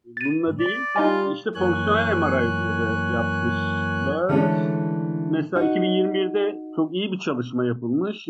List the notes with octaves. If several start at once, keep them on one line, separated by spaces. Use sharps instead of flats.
A6 D#7
D5
G3 D#4 F4 D#5 G#5
F#2 E3 A#3 C#5 G#5 F#6
D3 E3 G#3 A3 C#4 D4
D#4 F#4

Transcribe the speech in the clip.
Bununla değil, işte fonksiyonel MRI'de de yapmışlar. Mesela 2021'de çok iyi bir çalışma yapılmış.